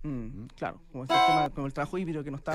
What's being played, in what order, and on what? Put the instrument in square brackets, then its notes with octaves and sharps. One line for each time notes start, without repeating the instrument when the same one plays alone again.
[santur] E4 C5 [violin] F#5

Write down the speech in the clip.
Mm, claro, como ese tema, como el trabajo híbrido que no está.